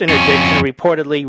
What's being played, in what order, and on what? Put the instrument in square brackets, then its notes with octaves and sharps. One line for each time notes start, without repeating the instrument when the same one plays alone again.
[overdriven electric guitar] F2 C#4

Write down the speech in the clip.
interdiction reportedly